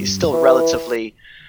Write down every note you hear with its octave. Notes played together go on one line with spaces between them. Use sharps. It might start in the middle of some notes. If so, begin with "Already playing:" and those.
E3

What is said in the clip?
he's still relatively